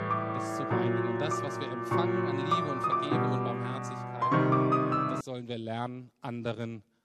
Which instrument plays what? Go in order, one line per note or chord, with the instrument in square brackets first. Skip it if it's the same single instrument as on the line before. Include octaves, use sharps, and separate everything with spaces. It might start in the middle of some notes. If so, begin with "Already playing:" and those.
Already playing: [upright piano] A2 E3 G3 C#6
D6
A#2 F#3
D6
A#2 F#3 C#6
D6
D#6
D6
B2 G3
C6
C3 D#3 G3 C#6
D6
D#6
E6